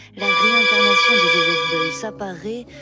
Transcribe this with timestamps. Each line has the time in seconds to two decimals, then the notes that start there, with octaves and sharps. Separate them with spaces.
0.22 B4 D6 G#6